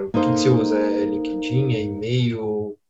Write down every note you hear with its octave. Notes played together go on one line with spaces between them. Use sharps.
A#3 D#4 A4 C5 D#5